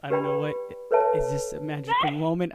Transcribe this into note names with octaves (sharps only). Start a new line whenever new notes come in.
G4 B4 D5 G5 B5
A4 B4 C#5 E5 A5